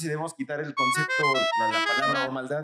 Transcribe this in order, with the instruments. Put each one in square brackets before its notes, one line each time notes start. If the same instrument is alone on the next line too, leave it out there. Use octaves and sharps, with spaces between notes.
[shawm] C#6
F#4
C5
C6
E5
A#5
E4
G#4
D#5
C#4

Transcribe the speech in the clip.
si debemos quitar el concepto, la, la palabra No, de maldad.